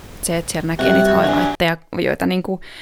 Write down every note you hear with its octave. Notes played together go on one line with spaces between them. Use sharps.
C3 G3 F#4
D4 F#4 G#4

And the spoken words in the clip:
se, että siellä näkee niitä highlightteja, joita niin kuin